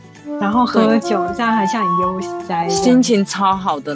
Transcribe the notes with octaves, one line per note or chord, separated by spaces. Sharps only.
D4
C#4
F4
A5
C#6
F4
G#5
G4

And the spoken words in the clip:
然后喝酒，这样还像很悠哉，心情超好的。